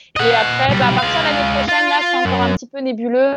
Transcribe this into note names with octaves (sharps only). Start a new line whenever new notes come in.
D#5 F#5
B1 G3
G#3 F5
F4
F#2